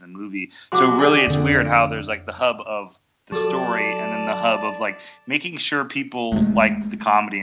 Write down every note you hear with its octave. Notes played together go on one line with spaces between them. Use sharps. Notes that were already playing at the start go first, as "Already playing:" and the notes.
C3 F#3 F#4 C6 D6
G#4 D5 G5
F2 D3
F#3 G4 A4 D5 A5
G#3 A3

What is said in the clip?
of the movie. So really, it's weird how there's like the hub of the story and then the hub of like making sure people like the comedy.